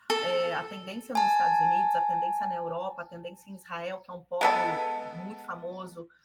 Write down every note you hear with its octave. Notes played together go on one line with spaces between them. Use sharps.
A4
G#5 A5
G#3 B3 A4